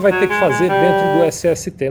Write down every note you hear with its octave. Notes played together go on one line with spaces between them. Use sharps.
F#3
G#3
G#3
G3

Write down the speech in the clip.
vai ter que fazer dentro do SST?